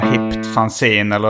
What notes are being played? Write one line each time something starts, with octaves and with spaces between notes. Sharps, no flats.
A2 A3